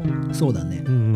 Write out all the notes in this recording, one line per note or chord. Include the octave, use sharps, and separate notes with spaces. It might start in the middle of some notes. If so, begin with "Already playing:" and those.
C3 D#3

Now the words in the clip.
そうだね。うんう